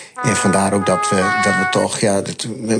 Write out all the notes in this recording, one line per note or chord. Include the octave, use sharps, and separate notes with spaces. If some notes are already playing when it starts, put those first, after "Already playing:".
B3
G#4
F#4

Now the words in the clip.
En vandaar ook dat we, dat we toch, ja, dat,